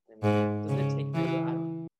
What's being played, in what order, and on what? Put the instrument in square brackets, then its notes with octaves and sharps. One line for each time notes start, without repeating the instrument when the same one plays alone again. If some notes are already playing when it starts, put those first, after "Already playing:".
[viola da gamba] G#2
C#3
E3